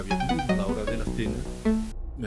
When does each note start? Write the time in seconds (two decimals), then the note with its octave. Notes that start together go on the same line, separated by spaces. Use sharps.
0.10 F#3 G#5
0.20 G5
0.29 B3 F#5
0.39 G5
0.49 F#3 D#5
0.69 B3
0.87 B1 C#5
1.07 B1
1.26 B1
1.45 B1
1.65 A3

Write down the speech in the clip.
había comido a la hora de la cena me